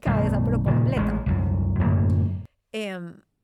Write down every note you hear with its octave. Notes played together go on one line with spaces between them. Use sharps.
B1 G2 D#3 A3
F#1 A#2 D#3
A1 G#3
C2 F#2
F#2 A2 D3 A#3